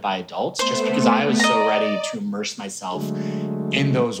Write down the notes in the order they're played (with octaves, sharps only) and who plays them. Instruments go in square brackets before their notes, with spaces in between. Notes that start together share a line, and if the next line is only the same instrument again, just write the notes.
[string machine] A3 B3 [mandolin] C5
[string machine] D5 [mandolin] D#5 A#5
[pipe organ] D3 F#3 G#3 A3